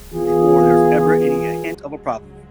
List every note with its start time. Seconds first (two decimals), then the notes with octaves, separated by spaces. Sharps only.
0.12 E3 B3 F4 G#4